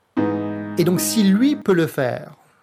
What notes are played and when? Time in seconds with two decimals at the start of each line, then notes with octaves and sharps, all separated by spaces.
0.17 G#2 E3 B3 D#4
0.96 D#4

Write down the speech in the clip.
Et donc, si lui peut le faire,